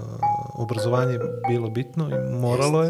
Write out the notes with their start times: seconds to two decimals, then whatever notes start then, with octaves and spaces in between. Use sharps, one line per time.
0.23 G#5
0.78 C5
0.97 B4
1.21 A#4
1.44 G5
2.12 C5
2.53 F#4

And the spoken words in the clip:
obrazovanje je bilo bitno i moralo je.